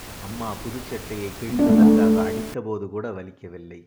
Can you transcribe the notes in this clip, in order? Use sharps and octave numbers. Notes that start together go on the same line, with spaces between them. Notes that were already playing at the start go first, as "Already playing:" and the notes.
B3
D4
A3